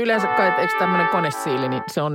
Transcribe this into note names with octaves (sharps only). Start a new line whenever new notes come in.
B3 D4 F#4 A4
C#4 G4
C#4 E4 G4 A4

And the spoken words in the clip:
yleensä kai, eikö tämmöinen konesiili, niin se on